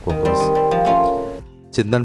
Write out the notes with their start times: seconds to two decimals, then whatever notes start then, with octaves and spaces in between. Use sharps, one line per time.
0.09 D#3
0.25 G3 C4
0.40 D#3
0.55 G3 C4
0.71 F3
0.85 A3 C#4 F4 A#4